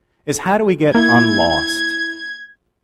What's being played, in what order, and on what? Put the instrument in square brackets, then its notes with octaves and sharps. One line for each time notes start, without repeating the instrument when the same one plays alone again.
[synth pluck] A#3 [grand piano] E4 [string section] G#6